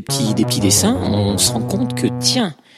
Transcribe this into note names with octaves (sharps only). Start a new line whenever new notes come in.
C#3
B2
B2
G#2
F#2
F#2
G#2
F#2
B2